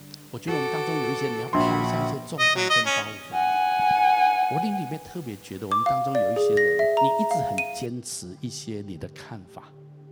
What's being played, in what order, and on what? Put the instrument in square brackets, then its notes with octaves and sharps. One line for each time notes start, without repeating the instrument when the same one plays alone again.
[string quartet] F#4 A4 D6
[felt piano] A#1 C6 [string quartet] A#2 F#4 B5
[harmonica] D#5
F#3
D#5
C#4
[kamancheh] F#5 G#5
[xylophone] D6
F5
D5
G#4
A#6
E5
A#5
F5
D#7